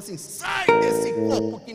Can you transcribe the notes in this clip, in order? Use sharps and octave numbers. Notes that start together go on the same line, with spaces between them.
A1 A#4
A2